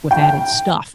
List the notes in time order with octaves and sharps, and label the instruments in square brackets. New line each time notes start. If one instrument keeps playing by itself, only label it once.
[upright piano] G5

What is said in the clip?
with added stuff.